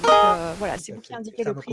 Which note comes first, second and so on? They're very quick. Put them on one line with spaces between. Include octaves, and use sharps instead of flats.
A#4 D#5 G#4